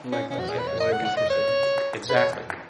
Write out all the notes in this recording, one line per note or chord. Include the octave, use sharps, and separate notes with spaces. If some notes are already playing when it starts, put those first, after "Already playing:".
C#4
C#4
F#4
G#4
B4
C#5
D#5
F#5
F#5
D#5
C#5
B4
C#5